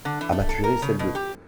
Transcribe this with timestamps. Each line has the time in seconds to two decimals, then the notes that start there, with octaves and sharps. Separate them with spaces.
0.05 D3
0.21 E3
0.32 A3
0.49 A4
0.64 A#4
0.82 C#3
0.99 B2
1.15 G4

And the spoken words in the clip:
à, maturer, celle de,